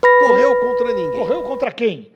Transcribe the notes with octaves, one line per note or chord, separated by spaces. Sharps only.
B4 B5 A#6